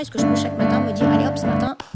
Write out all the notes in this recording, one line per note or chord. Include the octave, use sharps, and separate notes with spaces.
G2 D3 A3 D4
G2 D3 A3 D4
G2 D3 A3 D4
G2 D3 A3 D4